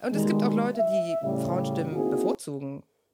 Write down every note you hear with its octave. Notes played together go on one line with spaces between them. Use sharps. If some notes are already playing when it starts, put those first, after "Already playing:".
B2 D#3 G3 G#3
E5
A2 C#3 G3
A#3 C4 D#4 E4 F#4 G#4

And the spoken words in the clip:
Und es gibt auch Leute, die Frauenstimmen bevorzugen.